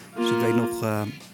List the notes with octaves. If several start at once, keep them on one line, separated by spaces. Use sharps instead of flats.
A#3 F4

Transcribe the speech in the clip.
Dus ik weet nog eh,